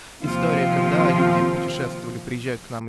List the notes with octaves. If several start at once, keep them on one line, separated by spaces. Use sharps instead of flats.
D#2 C3 F3 C4 F4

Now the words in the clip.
история, когда люди путешествовали, приезжают к нам